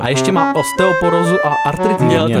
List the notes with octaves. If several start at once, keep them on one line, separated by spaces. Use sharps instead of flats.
C3
C#4
B5
C5
A4
D5
A5
F#3
B2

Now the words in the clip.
a ještě má osteoporozu a artritidu. Měl Měl.